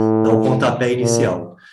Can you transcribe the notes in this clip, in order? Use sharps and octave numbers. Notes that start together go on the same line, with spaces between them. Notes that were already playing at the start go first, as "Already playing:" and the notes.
Already playing: A2
A#2